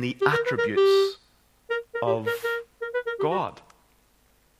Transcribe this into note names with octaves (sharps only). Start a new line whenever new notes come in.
G4
A#4
B4
A#4
G4
A#4
A#4
G4
A#4
A#4
A#4
B4
A#4
G4
F#4